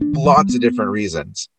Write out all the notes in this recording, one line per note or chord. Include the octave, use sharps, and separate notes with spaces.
D4
D#3
F3
G3
B3